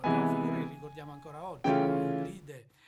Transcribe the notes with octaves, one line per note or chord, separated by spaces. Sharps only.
C3 E3 G#3 B3 G#5
C#3 E3 A3 C#4 F4 G5